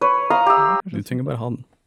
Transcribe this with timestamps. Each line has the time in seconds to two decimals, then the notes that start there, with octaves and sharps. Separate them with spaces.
0.01 B4 C#5
0.30 F5 A#5 C6 D#6
0.46 G4 E6